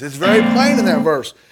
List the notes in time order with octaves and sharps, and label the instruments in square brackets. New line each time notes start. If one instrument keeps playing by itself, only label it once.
[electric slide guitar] G#3 A#3 C4 D5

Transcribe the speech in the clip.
It's very plain in that verse.